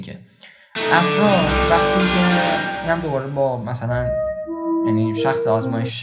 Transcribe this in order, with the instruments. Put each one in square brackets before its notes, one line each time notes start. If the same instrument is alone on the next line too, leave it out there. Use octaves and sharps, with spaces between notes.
[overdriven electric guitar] A3 D#4
D3
C2 D#4
D3 G3
D4 F4
G3 D#4
[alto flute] D#5
E4
A#4
C4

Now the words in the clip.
که افراد وقتی که این هم دوباره با مثلا یعنی شخص آزمایش